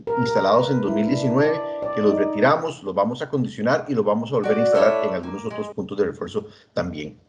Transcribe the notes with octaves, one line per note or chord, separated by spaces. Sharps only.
A#4
A#4
B4
E4
D4
D5
D5
D#4
F#4 D5
A3 D4 E4 C#5
A#3
G#3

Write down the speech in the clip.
instalados en 2019, que los retiramos, los vamos a condicionar y los vamos a volver a instalar en algunos otros puntos de refuerzo también.